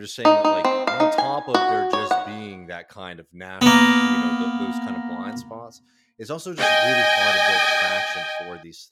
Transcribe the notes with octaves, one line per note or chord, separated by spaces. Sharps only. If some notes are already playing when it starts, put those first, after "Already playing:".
D#4
D#4
C4
F5
D#4
G#5
F#4
C#5
F#5
A#3 B3
D#5 G5 G#5